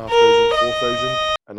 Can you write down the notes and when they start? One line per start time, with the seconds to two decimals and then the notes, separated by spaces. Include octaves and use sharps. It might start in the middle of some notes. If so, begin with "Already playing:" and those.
0.10 A#4
0.56 D#5